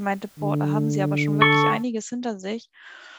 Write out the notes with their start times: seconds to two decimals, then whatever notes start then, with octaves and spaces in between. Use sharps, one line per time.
0.40 D3
1.42 A4 C#6